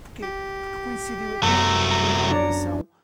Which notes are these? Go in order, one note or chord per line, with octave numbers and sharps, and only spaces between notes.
G4
C2 F#2 A3 B3 A#5
A#5
D4 C#5 D5